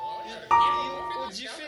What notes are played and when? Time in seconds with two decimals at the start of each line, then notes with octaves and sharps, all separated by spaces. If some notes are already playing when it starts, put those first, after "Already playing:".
Already playing: A5
0.51 A#5 D6